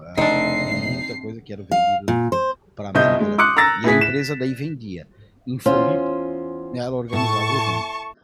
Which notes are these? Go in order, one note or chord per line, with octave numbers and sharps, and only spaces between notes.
F1 C#3 A3 C4 D4 D#4 C7
F5
A#2
C5
G1 C2 D#5 G6
G#3
C6 D6 D#6 F#6 C#7
A#5 E6 A6 A#6
A2 E4 G#4 B6
E7
E2 C#4 F4 C5
A2 A5 C#6